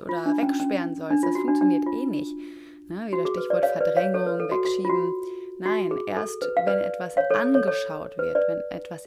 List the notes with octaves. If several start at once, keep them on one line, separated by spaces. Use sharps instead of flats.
F4
D4
C#4
C#4
D4
F4
F#4
D4
D4
F4
F#4
G#4
B4
B4 D5
C#5 F5
B4 D5
C#5 F5
A4 C#5
B4
A4
F#4
F#4
F4
F#4
F#4
G#4
A4
B4
F5
B4 D5
C#5 F5
A4 C#5
A4 C#5
A4 C#5
B4
B4 D5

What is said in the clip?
oder wegsperren sollst. Das funktioniert eh nicht. Ne? Wieder Stichwort Verdrängung, Wegschieben. Nein, erst wenn etwas angeschaut wird, wenn etwas